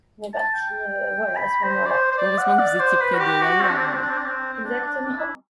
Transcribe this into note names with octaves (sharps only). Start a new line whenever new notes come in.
A5
A5
G5
B5
C5
D5
C5
C5
D5
F#5
D5
C5
B4
F#4
G4
F#4
C4
D4
C4
D4
C4
D4
C4
D4
C4
C4
D4
D4
D4
E4